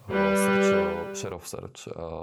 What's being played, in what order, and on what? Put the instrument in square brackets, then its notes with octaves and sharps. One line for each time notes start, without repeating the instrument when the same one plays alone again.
[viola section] G3 B4